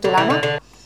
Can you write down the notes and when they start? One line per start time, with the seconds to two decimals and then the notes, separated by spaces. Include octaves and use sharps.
0.04 D3
0.17 E3
0.30 D3
0.43 D3